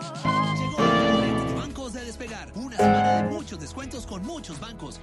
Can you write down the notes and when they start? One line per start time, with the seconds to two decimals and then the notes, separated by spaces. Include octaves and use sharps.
0.25 G#1 C6
0.79 A1 F2 C#3 A3 A#3 D5
1.17 B2
2.79 G#2 D3 G#3 C4 F#5